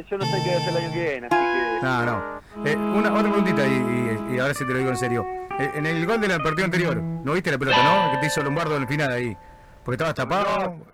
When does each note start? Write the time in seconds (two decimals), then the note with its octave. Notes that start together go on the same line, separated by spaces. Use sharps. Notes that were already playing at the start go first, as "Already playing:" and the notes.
0.21 C3 D#3 A3 A4 G5
1.31 F4 B4 G#5
1.99 G#3 D4 A#4
2.55 G#3 E4
4.56 D5
4.79 F#4
5.51 G4
5.69 G4
6.39 D#5
6.59 E3
7.70 C5 D5 A5 B5